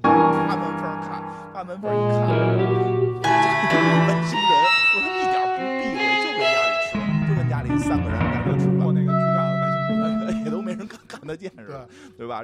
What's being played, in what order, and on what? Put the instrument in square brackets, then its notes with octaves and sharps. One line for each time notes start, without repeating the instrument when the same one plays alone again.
[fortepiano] G2 E3 A#4 G#5 C#6
[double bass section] A#2 [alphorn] G#3
[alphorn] E3 [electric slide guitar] F#3 A#4
[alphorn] F#4 [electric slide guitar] G4
[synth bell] D3 E4 [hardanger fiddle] A3 B5 [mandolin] G#5
[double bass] E3 [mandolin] D4 [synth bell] F4 G4 E5
[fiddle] A#5
E6
F#4
C4
G#4
E5
[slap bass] G#3
D#3
D#3
B2
D2
D4
D4
F2
A1
A#2
[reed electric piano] C#3 F#3
[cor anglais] E5
[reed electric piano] A3